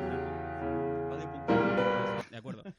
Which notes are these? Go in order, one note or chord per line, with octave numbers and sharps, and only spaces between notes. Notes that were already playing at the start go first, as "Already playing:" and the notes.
Already playing: E2 C#3 F#3 G4
E2 C#3 E3
B1 A#2 G3 A#3 A#4
B4